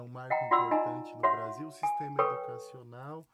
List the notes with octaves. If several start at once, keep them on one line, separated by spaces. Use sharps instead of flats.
D#5 F#5 G5 A#5
F4 F#4 D5 F#5 C6 E6
D#4 D#5 G#5 A#5
F#4 C#5 E5 F#5 C6
G#5
A4 B4 C#5 G5 C#6